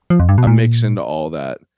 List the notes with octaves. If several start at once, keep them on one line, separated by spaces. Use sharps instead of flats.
F3
F2
G2
B2
A#2